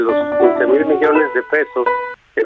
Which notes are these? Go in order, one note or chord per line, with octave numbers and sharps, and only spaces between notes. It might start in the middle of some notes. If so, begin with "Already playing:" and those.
D4
D4
D4
F#4
E4
D4
C#4
C#4
F#4
A4
B4
B4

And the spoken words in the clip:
los 15 mil millones de pesos que